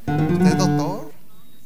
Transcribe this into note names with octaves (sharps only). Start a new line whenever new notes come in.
D3
D#3
F3
F#3
D3